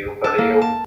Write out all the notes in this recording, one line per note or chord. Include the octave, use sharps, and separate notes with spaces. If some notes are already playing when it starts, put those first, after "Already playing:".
A4
A#3
A5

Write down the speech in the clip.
eu falei é o